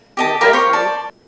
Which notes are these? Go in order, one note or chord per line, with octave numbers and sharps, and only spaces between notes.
G4 D#5 A5
G4 A#4 F5 B5
C5 C#5
D5 A5